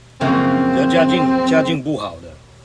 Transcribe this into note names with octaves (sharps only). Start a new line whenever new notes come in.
F#2 C#3 F3 A#3 C4